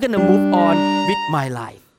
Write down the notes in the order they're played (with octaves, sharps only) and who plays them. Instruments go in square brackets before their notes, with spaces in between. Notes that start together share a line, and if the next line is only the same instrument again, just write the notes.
[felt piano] G3 [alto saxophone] D4
[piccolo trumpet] A#5